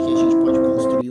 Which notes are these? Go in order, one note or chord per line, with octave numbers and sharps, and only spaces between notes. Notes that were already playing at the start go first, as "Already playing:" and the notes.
Already playing: C4 E4
E4
C4
C4